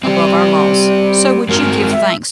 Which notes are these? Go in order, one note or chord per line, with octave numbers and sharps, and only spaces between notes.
G3 C4 G4
G#3 C4 F#4 A#4
E5